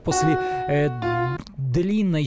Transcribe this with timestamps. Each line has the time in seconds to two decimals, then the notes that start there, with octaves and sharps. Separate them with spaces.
0.11 F#4
1.02 F4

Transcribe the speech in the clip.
после э, длинной